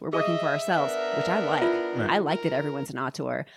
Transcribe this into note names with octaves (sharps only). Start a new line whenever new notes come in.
G#4 D#5 E5
B3 D4 A#4
E4 F4
D#3
A#4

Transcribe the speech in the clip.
We're working for ourselves, which I like. I like that everyone's an auteur.